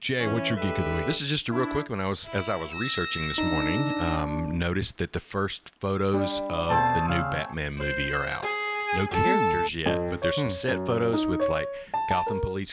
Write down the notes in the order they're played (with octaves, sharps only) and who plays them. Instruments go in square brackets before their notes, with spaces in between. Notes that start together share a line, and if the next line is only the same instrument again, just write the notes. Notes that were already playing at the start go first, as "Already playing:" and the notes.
[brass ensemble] E3 C#4
G#3 D4 G4 A4 B4 E5
D4 E4
[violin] E4
E6 A#6
[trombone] D4 [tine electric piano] D#4
[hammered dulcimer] G3 [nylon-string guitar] D4
[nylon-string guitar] B2 F5 [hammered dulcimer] A3 C4 G#4 [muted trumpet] A5
[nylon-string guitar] C#3 [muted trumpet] F5
[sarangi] C5
G#4
A4
[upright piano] F2
C#5
F#2
D#4
C#5
A5
A5
A#4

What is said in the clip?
Jay, what's your geek of the week? This is just a real quick one. I was as I was researching this morning, um, noticed that the first photos of the new Batman movie are out. No characters yet, but there's some set photos with like Gotham police